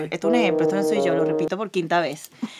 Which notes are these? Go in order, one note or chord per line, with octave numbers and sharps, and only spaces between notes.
E3
D#3
D#3
C#3
D#3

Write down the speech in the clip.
gente. Esto es un ejemplo, esto no soy yo, lo repito por quinta vez.